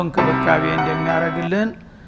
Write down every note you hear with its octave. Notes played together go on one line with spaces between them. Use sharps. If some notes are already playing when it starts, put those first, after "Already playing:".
C2 C3 G3 A5
F#5
E5